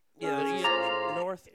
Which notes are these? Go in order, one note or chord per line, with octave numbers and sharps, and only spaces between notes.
C#4 G#4
A2 F4 G#4 C5 F5 A#5 D6 A6